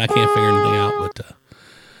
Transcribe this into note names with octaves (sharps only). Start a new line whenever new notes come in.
G#4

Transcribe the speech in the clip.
I can't figure anything out, but uh,